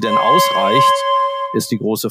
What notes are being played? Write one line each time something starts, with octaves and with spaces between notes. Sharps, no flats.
C#5 C6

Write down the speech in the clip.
denn ausreicht, ist die große